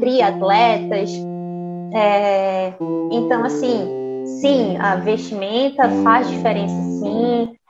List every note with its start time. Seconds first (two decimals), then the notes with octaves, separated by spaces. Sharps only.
0.19 F3
2.80 E3
3.09 E3
3.37 D3
3.67 C3
4.42 G2
4.53 F2
5.83 G2
6.21 G2
6.26 F2
7.05 G2
7.14 F2